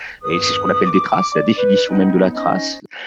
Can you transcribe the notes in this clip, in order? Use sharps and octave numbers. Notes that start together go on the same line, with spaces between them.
E2 G2 D#3 G#4 B4 D#6
D6
D5
B4
B3 C4 D#4
C#4 D#4 C5 D#5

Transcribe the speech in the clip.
et c'est ce qu'on appelle des traces, la définition même de la trace.